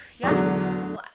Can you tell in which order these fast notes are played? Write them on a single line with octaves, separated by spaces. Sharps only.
E2 F#3 D3